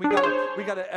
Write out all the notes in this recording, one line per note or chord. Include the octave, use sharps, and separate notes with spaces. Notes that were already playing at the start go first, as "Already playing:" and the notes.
D4
G#4
C#5
C5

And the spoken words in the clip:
we got to we got to